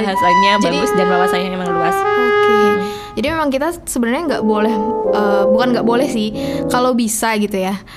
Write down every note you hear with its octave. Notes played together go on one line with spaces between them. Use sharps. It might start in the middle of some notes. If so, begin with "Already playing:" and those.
B5
G#4
G4
G#4
A3 B3 D4 G#4 A4
G3 F4 G#4 C5
D3 F3 G3 A3 C4 F4
E2 D#3 E3 B3 C#4 D4